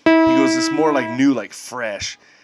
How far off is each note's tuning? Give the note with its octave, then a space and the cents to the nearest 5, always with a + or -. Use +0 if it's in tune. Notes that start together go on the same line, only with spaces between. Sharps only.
E4 -30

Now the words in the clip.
he goes it's more like new like fresh.